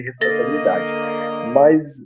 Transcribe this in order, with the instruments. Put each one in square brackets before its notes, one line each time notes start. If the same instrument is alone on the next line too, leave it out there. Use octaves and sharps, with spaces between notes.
[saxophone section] D3 A#3 [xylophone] A4 A6 A#6 [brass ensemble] D#5